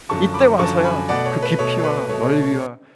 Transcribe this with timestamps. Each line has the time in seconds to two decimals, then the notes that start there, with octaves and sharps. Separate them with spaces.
0.09 F#2 D3 F3 A5 C#6
0.34 B5 D6
0.59 F#2 D3 F3 A5 C#6
0.84 G#5 B5
1.09 B2 A3 D5 F#5
1.26 C#5
1.43 B4
1.59 B2 A3 C#5
1.78 C#5
1.84 B4
2.09 B2 A3 C#5
2.25 C#5
2.42 C#5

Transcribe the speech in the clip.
이때 와서야 그 깊이와 넓이와